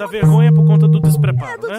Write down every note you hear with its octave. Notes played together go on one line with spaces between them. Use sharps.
D#3
D#3
D3
B2